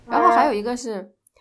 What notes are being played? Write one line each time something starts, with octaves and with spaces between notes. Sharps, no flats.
A#3 F4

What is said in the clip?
然后还有一个是。